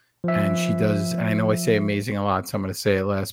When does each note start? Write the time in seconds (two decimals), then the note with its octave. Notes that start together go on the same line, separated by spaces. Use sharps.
0.24 F3 E5